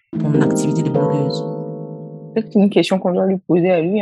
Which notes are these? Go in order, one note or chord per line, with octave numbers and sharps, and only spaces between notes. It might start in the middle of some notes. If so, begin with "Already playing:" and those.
E3 A3 D#4 E4
G#3 B3 C4 D#4 G4 A#4
D#3 A#3 A4 B4 C#5 F5